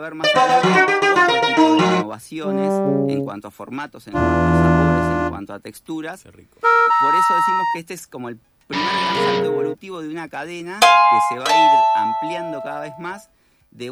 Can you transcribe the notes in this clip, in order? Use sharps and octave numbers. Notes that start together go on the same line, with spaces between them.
D5
B3
B3
F3
F#4
G4
G4
F4
A#4
A#4
D#4
F3
G3
C#3
E2 E3 D4 F4
A#4 E6
A#5
F#2 G3 B5
C3 A#3 G#4
F5 G#5 C6
E5 A5